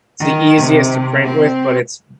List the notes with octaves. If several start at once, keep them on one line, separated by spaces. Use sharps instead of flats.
D#3
C3
C4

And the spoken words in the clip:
It's the easiest to print with, but it's